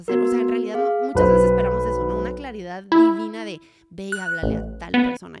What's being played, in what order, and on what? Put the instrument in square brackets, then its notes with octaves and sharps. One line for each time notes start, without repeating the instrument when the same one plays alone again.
[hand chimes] B3 F#4 A#4
G#4 F5
[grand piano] B1 B4 C5
[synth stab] E4
F#6
A1
B3